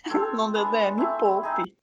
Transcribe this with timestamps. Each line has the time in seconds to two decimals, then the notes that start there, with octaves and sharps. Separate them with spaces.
0.09 C4 F4 A4 C#5
0.54 G#3 B3 D4
0.98 A3 C4 E4
1.43 C4 D#4 G#4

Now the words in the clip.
não, Dedé, me poupe.